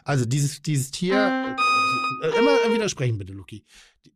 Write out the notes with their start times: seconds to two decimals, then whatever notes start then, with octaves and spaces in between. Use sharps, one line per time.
1.10 C4
1.58 D#6
2.31 A#4